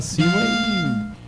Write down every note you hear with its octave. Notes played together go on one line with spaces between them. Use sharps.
F3 F5
G#3
A#3
G#3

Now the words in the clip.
cima e